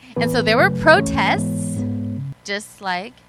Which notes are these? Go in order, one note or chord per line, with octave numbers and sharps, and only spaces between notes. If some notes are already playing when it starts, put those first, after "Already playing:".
A2 E3 B3 B4
F#2 C#3 F#3 A3
G#2 E3 A3 C#4 C#5
G#2 E3 G#3 B3
G#2 G#3 B3
C#3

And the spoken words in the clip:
and so there were protests, just like